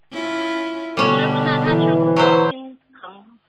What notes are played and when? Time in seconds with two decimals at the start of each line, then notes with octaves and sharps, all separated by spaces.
0.12 C#4 E4 F4
0.97 B2 D3 G3 C#4 A4
1.68 E3
2.16 F#3 E4 C5